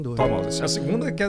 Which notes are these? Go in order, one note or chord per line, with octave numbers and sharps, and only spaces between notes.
E3 C#4 G#4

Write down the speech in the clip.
dúvida. Palmalda. A segunda que é